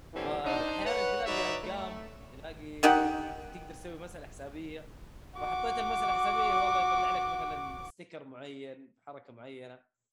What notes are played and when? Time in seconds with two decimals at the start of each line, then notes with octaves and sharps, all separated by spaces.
0.14 D3 E3 G3 C4 C#4
0.46 D4 D#4 C5
0.85 B4 C#5 F#5
1.26 D#4 F#4 B4 C#5 D5 E5
1.63 A3
2.83 D#3 D#4 G4 F#5
5.37 F#4 D6